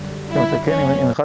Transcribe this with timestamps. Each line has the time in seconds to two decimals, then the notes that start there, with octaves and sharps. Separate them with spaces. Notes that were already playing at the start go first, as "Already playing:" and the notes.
Already playing: F#2 D3 G3
0.30 E4
0.68 F#2 C#3 F#3 A#3 C#4